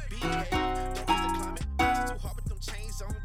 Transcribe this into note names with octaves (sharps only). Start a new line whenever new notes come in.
C#3 E3 F#4
C4 D#4 F#4
F#2 E4 G#5 A#5
B3 C#4 E4 B4 F#5